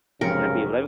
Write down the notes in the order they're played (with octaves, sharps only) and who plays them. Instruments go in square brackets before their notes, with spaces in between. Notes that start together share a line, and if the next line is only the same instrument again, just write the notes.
[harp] F1 C4 C#7 [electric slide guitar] G#2 F#3 G4 [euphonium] C#3 [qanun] A#4